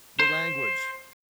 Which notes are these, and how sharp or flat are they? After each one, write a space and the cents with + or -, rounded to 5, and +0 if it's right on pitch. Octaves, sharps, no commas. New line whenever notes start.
C5 +15